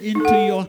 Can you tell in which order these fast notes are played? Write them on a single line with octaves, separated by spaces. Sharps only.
D#4 A4 F#5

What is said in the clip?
into your